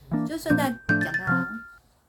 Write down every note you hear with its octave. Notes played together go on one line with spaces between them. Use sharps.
E3 A#3 D4
A#2 F3 A#3 D4 G6
A2 F3 A3 D4 G6
A6
A6
C3 F3 C4 F6